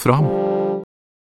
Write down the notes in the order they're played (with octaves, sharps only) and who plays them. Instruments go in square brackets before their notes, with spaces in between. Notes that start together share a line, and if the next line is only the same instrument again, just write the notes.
[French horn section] D3 F3 G3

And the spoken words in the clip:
fra ham.